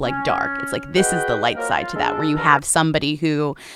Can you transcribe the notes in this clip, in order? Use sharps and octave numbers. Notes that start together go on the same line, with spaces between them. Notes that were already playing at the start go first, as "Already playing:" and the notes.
C#4
F#4 G#4 B4 D#5 F#5 G5
F3 F#3 A#3 A#4
F4
G#3 D4 A4
C2 G2 E3 D4 A#5 F6